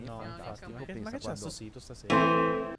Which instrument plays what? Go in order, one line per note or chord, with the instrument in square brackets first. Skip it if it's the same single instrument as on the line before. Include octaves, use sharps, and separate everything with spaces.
[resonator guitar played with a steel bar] E3 [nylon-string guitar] A3 C4 C5